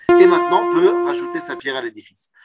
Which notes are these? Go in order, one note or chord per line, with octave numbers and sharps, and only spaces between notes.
F4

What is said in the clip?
et maintenant peut rajouter sa pierre à l'édifice.